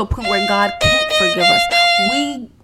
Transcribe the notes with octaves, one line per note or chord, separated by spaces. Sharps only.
F5
D#5
D#5
F5
F5